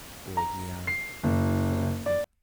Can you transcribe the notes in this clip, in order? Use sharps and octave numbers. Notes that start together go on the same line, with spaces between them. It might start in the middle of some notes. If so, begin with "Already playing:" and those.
A#5
C7
F#1
D5